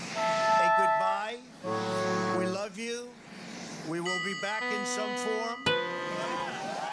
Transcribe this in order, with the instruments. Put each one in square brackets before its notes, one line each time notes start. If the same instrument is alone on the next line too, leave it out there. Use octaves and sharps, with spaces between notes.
[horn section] E5 A5
A2 F#3 C#5
[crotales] D#6 B6 F#7
[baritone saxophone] B3
[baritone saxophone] F3 [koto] B4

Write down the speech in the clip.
a goodbye. We love you. We will be back in some form.